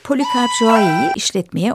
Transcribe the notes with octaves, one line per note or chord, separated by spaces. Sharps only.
A5
B5
E5
G5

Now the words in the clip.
Polikarp Joaye'yi işletmeye